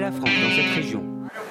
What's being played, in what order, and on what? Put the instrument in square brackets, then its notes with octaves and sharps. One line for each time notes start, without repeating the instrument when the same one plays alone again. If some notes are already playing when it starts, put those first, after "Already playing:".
Already playing: [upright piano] C3
C4
[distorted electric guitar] G3
[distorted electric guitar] F#3 [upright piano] G#3
[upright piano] C3
G#3
C3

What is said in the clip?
la France dans cette région.